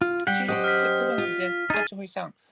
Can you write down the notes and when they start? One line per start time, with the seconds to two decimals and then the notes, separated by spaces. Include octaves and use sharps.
0.02 F4
0.27 G3 F#5 G5 B6
0.48 F#2 G4 C5 D#5 F#5 G5
0.64 F6 B6
1.18 F4
1.70 D#4 G#4 A6 D#7